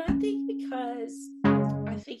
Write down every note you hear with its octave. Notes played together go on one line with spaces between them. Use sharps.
C#4
F#2 C#3 G#3